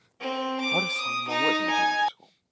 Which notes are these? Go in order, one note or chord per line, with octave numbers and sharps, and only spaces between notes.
C4
D6
D#6
D#4
G#5